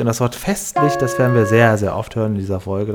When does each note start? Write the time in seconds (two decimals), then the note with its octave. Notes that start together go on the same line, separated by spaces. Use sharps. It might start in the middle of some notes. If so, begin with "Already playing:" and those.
0.76 F4 C#5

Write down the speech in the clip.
Und das Wort festlich, das werden wir sehr, sehr oft hören in dieser Folge.